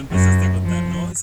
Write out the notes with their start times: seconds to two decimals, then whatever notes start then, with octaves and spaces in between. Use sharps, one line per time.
0.11 F#2
0.64 F3